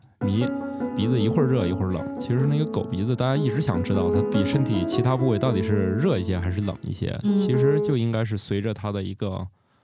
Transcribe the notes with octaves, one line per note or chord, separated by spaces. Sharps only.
B3
C#4
C#4
B3
A3
A3
B3
C#4
C#4
B3
A3
G#3
B3
G#3
B3
C#4
D#4
E4
F#4
E4
A3
A3
G#3
G#3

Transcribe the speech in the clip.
迷，鼻子一会儿热一会儿冷。其实那个狗鼻子，大家一直想知道它比身体其他部位到底是热一些还是冷一些。嗯其实就应该是随着它的一个